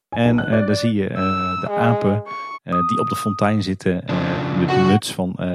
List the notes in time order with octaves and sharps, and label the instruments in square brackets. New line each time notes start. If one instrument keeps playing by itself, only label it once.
[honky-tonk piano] G#5
B1
F#6
D5
[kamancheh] E6
G#3
C#6
[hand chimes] D#6
[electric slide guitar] C#3 F3 D4
[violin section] F#4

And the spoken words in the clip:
En daar zie je de apen die op de fontein zitten de muts van